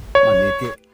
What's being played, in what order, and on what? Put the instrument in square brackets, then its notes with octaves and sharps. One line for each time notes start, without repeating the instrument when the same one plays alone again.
[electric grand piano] C#5